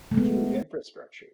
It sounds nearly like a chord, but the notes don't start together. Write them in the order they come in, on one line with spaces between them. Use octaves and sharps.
A3 G#3 B3